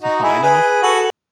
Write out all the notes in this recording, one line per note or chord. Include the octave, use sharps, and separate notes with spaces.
D#4 F#4
E4 G#4
G#4 B4
F#4 A4